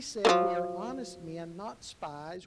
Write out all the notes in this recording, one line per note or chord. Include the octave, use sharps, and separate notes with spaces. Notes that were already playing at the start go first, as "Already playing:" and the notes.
F3 F#3 A#3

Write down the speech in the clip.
said, We are honest men, not spies.